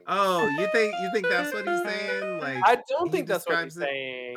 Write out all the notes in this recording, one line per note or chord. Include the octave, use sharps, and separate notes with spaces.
A5
D#5
F5
B4
D4
C5
F4
G#3
B4
D#5
C4
G#5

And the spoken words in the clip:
Oh, you think you think that's what he's saying? Like I don't think that's what he's it- saying.